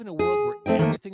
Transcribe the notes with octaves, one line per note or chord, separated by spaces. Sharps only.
G#4
A3 C4 D#4 G5
D#3 A3 A#3